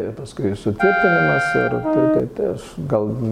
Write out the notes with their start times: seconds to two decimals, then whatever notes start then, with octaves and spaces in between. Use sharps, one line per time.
0.80 F5 G5
1.85 D#4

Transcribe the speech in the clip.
paskui sutvirtinimas ir tai, tai, tai aš gal